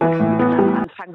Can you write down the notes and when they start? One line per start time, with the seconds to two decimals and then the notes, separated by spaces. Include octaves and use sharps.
0.01 E3
0.20 A2
0.39 B3
0.58 G3